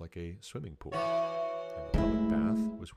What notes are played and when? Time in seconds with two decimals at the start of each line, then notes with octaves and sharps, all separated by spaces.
0.92 E3 F#4 C#5
1.94 G#3 A3 E4